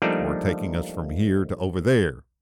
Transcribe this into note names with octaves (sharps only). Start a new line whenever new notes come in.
F3 G3 A3 A#3 D4 D#4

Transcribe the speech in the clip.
or taking us from here to over there,